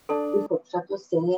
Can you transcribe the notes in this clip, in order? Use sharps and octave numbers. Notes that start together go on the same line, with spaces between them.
D4 A4